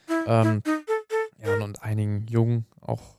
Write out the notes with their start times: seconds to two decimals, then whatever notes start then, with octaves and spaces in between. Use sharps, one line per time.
0.08 E4
0.42 E4
0.66 D#4
0.88 A4
1.11 A4
1.46 A#4